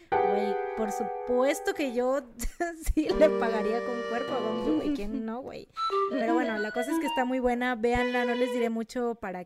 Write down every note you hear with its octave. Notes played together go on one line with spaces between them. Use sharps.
G4 G#4 B4 F#5 G5 A5
G3 A#3 A#4 D5
E2 B2 F3 B3 F4
E6
G4
D#5
E4
E5
F#6
E5
E4
A#5
B4